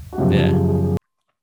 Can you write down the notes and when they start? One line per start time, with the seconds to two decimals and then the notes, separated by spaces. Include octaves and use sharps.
0.13 F#4
0.18 F#2 C#3 F3 G4
0.51 G#4
0.67 G#4